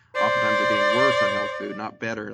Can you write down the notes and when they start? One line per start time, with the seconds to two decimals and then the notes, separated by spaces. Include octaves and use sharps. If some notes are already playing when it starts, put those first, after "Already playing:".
0.16 C5 D5